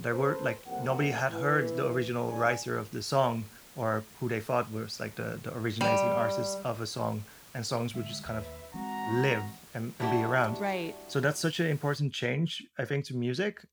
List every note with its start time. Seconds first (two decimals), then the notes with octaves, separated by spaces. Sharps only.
0.13 C#4 A4 B4 C5
0.66 F2 C3 E3 A#3 F#5
1.29 E3
2.26 G#1 A2 D5 G#5
5.81 G3
7.94 D3 G3 G#3 E5
8.25 D#2 B4 E5
8.74 E3 G#3 C4 F#4 A#5
10.00 G3 D4 E4 F#4 G4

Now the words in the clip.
There were like nobody had heard the original writer of the song or who they thought was like the, the originating artist of a song, and songs were just kind of live and, and be around. Right. So that's such an important change, I think, to music.